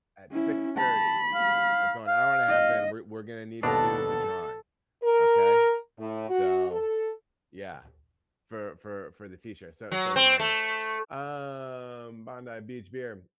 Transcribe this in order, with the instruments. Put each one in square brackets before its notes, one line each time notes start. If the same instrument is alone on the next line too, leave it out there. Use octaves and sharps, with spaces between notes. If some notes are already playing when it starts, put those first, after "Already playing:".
[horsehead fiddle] C#4 E4
[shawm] A5 [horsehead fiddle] B5
[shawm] F5
F5
[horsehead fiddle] D#5
[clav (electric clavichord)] D#2 B2 D4 [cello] A4 [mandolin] F#5 A5 A#5
[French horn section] A#4
A2
F#4
A4
[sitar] F#3
C4
A3